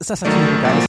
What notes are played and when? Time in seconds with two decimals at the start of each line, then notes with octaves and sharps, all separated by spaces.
0.25 G#1 D#3 F#3 A3 D5
0.65 A#2 F3 F#3